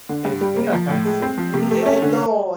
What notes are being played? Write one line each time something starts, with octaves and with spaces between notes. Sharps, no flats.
D3
G2
G3
A#3
F3
A2
G#3
C4
F3
C3
A3
C#4
D3